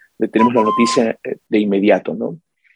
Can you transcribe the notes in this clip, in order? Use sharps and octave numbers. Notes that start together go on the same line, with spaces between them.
B5
B5
C6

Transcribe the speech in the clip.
tenemos la noticia eh, de inmediato, ¿no?